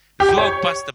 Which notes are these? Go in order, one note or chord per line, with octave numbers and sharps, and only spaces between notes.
G4
G5
C#5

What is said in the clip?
Zobu pasta